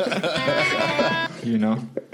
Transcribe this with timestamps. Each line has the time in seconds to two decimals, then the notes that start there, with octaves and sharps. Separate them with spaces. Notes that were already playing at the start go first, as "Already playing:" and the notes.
0.37 C4
0.48 E4
0.59 F#4
0.70 F#4
0.80 E4
0.89 D4
0.99 E4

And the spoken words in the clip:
you know,